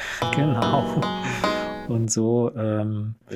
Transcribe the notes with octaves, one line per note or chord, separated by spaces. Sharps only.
A#2 E3
E3 F#3 A#3 D#4 G4
F#3 G#3
G#3 B3 D#4 F#4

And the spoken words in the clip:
genau. Und so ähm,